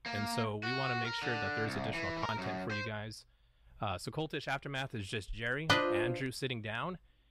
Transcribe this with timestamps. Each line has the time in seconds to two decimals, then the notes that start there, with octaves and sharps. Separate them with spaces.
0.06 A#3
0.63 F#4
1.05 A#4
1.22 D3
1.68 C2
1.94 E3
2.23 A#4
2.38 F#2
2.71 C5
5.70 D4 F4 B4 C5 D5 D#5